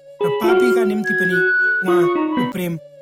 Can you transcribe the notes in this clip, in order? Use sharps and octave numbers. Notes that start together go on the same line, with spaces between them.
G#4 B5
F4
F#4 F6
G#6
F#6
F4 D#6
C#6
D#4 A#5
B5
B3